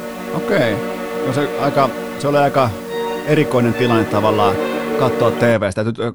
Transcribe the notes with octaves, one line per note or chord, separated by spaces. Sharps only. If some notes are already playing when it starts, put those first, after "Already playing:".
Already playing: F#3 A#3 D4
D#3 F#3 A#3 D4 A#5
A5
C#5
C5
A4
A#4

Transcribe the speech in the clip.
Okei. Okay. se, aika, se oli aika erikoinen tilanne tavallaan katsoa TVstä.